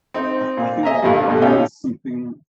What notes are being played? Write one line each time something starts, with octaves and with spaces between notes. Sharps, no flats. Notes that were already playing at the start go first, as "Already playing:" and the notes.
C4 D#4
A#2
D#5 E5 G#5 A#5
G2 A#2 D3 G3
B2 A3 G4
C#4 D#4 G4 A4 F5 G5